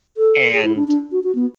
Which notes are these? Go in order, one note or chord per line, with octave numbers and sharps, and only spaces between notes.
A4
G#4
E4
D4
D4
F#4
F#4
B3